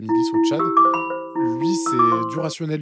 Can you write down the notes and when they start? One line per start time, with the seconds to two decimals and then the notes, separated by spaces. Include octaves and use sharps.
0.09 E4
0.34 E4
0.59 G4 E6
0.77 D6
0.85 C5
0.94 B5
1.10 C5
1.36 E4
1.61 E4
1.86 E4 E6
1.99 D6
2.12 C5 C6
2.38 C5